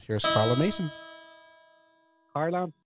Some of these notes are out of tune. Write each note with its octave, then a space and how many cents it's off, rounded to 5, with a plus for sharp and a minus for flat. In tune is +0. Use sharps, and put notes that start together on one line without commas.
E4 -20 D#5 +0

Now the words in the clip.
Here's Karla Mason. Karla,